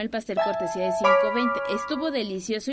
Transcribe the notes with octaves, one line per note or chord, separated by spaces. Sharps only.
E5 G#5 A5
C#5 G#5 B5 D6 F6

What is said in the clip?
el pastel cortesía de 5.20. Estuvo delicioso